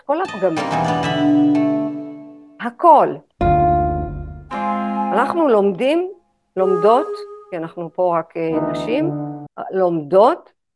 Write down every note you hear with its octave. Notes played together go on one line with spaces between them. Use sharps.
D#5 A5
G3 A#3 C4 D#4 A#4
E2 B2 E3
B3 D4 D5
D3 E5 B5
A3
F#1 D2 F4
G#3 C4 F4 D5 G#5
G#4
D2 E3 B3 D#4
D3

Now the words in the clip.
כל הפגמים. הכל. אנחנו לומדים, לומדות, כי אנחנו פה רק אה, נשים, לומדות